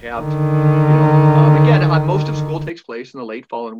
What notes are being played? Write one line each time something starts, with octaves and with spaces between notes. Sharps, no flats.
D3 D#3